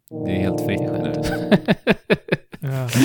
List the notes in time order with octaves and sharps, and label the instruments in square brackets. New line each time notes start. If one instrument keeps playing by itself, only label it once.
[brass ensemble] A#2 D3 D#3 F3